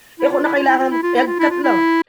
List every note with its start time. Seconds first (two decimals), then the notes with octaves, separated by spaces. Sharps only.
0.19 E4
0.32 F4
0.44 E4
0.55 F4
0.68 E4
0.79 F4
0.91 E4
1.03 F4
1.15 E4
1.27 F4
1.39 E4
1.51 F4
1.64 E4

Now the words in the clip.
E kung na kailangan, agkat lang.